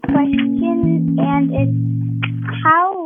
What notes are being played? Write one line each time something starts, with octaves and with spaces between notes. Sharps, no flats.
C#4
A#3
A#3
E3
C#4
E3
A#2